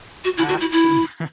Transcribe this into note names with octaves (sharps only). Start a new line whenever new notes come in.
F#4
E4
F#4
E4
E4